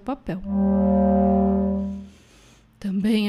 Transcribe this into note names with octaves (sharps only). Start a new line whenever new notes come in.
D#2 G3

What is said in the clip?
papel. Também